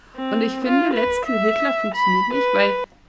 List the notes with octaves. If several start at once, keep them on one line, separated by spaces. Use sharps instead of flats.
C4
F4
B4
E5
B5
B4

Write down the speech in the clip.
Und ich finde, Let's Kill Hitler funktioniert nicht, weil